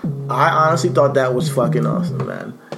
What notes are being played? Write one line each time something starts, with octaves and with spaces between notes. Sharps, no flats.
D#3
C#3
C3
C#3
D#3
C#3
D#3
F3
C3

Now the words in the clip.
I honestly thought that was fucking awesome, man.